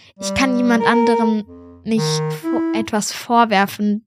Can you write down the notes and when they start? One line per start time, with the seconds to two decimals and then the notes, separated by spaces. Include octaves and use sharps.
0.19 G3
0.80 A#4
1.44 F2
1.95 D#3
2.43 E4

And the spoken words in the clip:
ich kann jemand anderem nicht etwas vorwerfen.